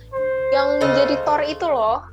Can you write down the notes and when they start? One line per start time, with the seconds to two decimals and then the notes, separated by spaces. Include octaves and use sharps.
0.13 C5
0.81 C#3 A4 D#5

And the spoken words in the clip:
Yang jadi Thor itu loh.